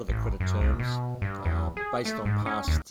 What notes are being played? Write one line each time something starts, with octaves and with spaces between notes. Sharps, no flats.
A1
F#2
C2
B2
G2
E2
G#4
A3
G#2
C#4
D#2